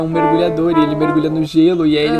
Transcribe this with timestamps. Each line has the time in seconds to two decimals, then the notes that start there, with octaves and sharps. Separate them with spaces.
0.15 A3 D4
0.73 A3 E4
0.87 G#3
1.02 E3 F4
1.16 C#3
1.30 C3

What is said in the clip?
um mergulhador e ele mergulha no gelo e aí ele É.